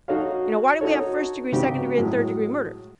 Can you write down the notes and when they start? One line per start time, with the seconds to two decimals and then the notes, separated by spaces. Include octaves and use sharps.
0.08 D#4 F#4 A4 C#5 F5
0.81 D#4 F#4 A4 C#5
1.52 G#2 C#3 C4 D#4 F#4 G4
1.97 A2 F#3 G#3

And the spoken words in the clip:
You know, why do we have first degree, second degree, and third degree murder?